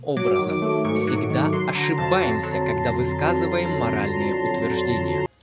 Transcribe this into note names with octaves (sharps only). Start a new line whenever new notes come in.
F#3 D6
D6
D#3
D6
A3
D6
G#2 C#6
F#3
D#3
F#3 C6
D3 A#5
F2 A5
F2
F#3